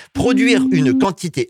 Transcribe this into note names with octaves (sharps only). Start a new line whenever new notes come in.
C#4
C4